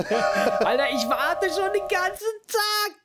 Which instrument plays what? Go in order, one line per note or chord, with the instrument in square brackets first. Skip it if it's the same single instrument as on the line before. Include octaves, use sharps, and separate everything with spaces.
[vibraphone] D5 D#5 F5 G5 C#6 D#6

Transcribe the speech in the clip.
Alter, ich warte schon den ganzen Tag.